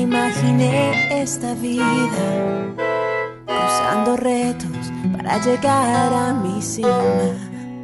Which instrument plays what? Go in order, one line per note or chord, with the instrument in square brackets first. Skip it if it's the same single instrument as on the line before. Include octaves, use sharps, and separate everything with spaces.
[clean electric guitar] G#4
C#3
A2
F5
[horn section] D#3 A#4
A2 E3 G3
E4 A4 B4 C5 E5
B3 F#4 G#4 D#5
[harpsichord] E4
C4
B3
G2